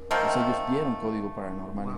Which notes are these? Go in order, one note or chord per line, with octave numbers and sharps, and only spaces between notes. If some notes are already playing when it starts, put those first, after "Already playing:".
D#3 F3 A3 A#3